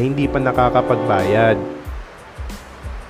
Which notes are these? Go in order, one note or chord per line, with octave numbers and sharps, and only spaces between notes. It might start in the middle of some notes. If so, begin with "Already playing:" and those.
B2 D3 C4 D4 F4 F#4